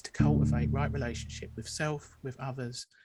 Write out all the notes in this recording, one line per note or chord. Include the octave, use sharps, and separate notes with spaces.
D#1 D3 A3 D4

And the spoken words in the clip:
to cultivate right relationship with self, with others,